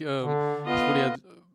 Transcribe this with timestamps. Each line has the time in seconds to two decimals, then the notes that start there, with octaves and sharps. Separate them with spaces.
0.21 D3
0.66 B3 F4 D#5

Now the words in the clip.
Ähm, das wurde ja